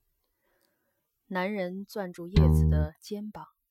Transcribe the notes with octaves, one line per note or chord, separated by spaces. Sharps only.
D#2